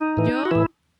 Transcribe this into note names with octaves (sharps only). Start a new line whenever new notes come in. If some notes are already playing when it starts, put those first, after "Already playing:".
Already playing: D#4
A2 E3
F#4
A2 E3 E4